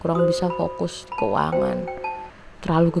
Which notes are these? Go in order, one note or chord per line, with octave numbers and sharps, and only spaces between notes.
F#4 C5 D#6
B5
B5
A5
F#4 C5 G5
G5
A5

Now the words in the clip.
kurang bisa fokus keuangan. Terlalu